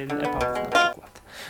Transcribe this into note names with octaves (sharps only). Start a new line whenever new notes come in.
D3
B3
B2
G#3
B2 F4